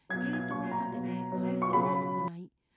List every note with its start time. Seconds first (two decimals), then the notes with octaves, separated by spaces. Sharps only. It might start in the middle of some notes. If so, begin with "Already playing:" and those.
0.09 B2 F#3 G#6
0.33 G#6
0.51 A#2 F#3 C#6
0.71 A#5
0.92 B2 F#3
1.32 B2 F#3
1.62 C#6
1.73 C#3 F#3 B5